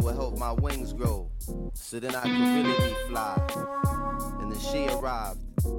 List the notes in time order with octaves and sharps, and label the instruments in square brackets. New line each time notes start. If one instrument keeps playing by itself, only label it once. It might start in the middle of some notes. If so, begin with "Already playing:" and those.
[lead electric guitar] B3
C5
[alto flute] C#4
[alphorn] C#4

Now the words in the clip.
would help my wings grow, so then I could really be fly. And then she arrived,